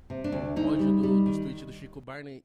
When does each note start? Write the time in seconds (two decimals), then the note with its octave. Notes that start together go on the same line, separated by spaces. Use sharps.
0.10 C3
0.24 D4
0.32 D2
0.56 D2 D#4
0.79 G3
1.03 G3
1.26 D#3